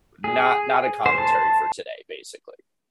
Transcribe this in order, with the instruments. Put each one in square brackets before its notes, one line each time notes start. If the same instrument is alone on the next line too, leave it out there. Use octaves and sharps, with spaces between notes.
[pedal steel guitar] G#4
C5
A5